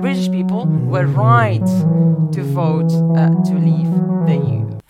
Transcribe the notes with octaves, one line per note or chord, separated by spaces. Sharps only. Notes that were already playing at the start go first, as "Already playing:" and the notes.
Already playing: F#3
D#3
B2
C#3
B2
A2
F#3
D#3
E3
D#3
C#3
E3
E3
E3
E3
F#3
E3
D#3
E3
F#3
F#3
E3
C#3
A2